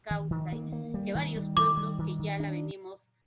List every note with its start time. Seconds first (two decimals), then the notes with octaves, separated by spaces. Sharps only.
0.11 D#3
0.31 D#3
0.52 A#3
0.72 A#3
0.94 G3
1.15 D#3
1.36 G3
1.57 D#3 D6
1.77 G3
1.99 D#3
2.19 D#3
2.40 D4